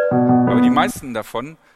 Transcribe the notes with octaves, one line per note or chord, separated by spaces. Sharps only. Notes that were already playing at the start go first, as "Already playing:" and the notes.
Already playing: B4 D5
B2
B2
B3
B3